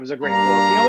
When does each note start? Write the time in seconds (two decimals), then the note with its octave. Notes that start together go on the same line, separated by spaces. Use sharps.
0.24 G2 G3 A#3 D4 F5 A#5